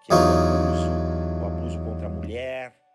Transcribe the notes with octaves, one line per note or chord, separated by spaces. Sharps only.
E2 F#3 D#4 F4 C#6